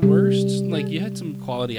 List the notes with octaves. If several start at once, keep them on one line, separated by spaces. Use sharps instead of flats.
C3 G3